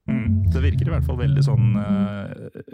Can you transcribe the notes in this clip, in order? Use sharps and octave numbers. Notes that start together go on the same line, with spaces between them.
A3
F#2
E2
F2
C3
D#2
C#3
A#2
G#3
G3